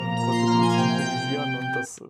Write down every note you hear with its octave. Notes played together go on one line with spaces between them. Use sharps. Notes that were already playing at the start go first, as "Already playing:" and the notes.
Already playing: A#2 F3 A#3 A#5
A#2 A#5
C6
F3 A#3 A#5
G#5
C3 G5
G5